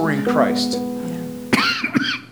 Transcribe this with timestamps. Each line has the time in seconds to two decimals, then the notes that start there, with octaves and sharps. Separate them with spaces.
0.04 G#3
0.26 B3
0.50 B3
0.73 B3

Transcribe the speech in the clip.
are in Christ. Yeah.